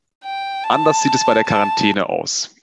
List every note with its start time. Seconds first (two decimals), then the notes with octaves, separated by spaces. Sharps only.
0.25 G5
0.64 A5
1.46 A5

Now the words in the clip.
Anders sieht es bei der Quarantäne aus.